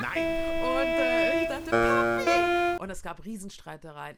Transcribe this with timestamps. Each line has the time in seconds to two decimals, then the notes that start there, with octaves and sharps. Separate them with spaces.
0.16 E4
1.72 A#2
2.27 F4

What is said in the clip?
Nein! Und äh, ich dachte, Papi! Und es gab Riesenstreitereien.